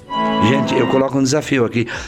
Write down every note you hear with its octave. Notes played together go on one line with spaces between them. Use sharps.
E3 A3 C#4 B5
G3 C4 A#5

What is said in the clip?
Gente, eu coloco um desafio aqui.